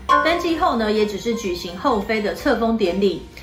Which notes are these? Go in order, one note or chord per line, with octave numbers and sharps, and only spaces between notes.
D4 C5 C6 C#6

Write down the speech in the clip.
登基后呢，也只是举行后妃的册封典礼。